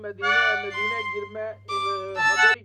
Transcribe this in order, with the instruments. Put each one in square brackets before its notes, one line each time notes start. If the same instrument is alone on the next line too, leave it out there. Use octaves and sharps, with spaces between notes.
[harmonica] D5 F#5
[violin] C6
D6
[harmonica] A5 [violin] E6
[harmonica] F#5 A5